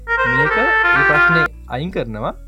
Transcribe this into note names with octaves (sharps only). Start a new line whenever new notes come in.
A#4
C5
A#4
A#4
G4
A4
F4
G4
F4
F4